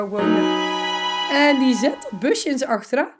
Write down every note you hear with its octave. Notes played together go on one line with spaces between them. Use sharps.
F#3 D#4 G#5 B5